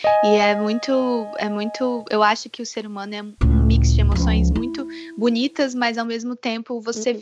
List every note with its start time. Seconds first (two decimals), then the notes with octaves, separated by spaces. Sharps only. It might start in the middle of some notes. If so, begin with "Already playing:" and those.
0.04 D#5 G#5
3.41 C#2 A2
4.12 C#2 F3
4.55 E4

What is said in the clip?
e é muito, é muito, eu acho que o ser humano é um mix de emoções muito bonitas, mas ao mesmo tempo você uhum.